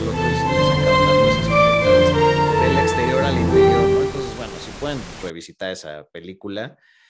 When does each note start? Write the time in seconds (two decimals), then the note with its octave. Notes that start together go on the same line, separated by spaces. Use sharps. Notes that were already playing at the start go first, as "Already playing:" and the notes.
Already playing: E2 C3 E3
0.14 A4 A5
0.48 G1 F2 D3 C5 C6
0.81 C5 C6
1.15 A1 A2 E3
1.49 D5 D6
1.83 F2 D3 F3 C5 C6
2.16 A#4 A#5
2.50 F2 E3 A4 A5
3.17 G1 F2 C3 E3
3.51 G4 G5